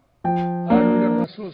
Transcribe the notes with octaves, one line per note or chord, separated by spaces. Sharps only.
F3 G5
A#3 D4